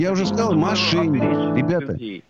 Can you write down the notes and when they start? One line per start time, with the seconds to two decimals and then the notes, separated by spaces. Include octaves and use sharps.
0.23 G#1 G#2 F3
1.20 A2 E3 A3 D4